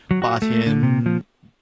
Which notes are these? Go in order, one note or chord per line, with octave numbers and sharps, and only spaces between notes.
F#3
F#4
A3
D3
C3
F3